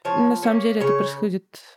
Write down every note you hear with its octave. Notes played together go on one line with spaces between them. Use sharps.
F3 C#5
A#3 C#4
C#3 C#5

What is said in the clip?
На самом деле это происходит